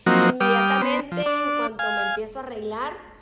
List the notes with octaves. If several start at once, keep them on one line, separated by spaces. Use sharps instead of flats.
F3 F#3 A#3 C4 D#4 F#4
G3 G5 D6 D#6 F6
B3 C5
F3
D4 D5
F5 G#5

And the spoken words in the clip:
Inmediatamente, en cuanto me empiezo a arreglar,